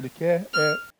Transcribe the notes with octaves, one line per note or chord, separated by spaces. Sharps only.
F6